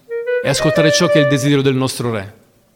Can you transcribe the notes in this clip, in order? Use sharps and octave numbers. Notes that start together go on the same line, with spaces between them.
A#4
B4
C5
D#5
D5
D5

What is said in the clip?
e ascoltare ciò che è il desiderio del nostro Re.